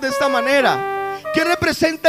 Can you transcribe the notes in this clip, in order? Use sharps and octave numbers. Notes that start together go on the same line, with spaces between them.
C#5
G4
D#5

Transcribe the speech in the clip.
de esta manera. ¿Qué representa